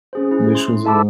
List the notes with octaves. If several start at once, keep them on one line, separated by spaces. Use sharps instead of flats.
C#4 G#4 C5
E4
C6
A4 E5 A5 B5 D6 E6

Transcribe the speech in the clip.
des choses,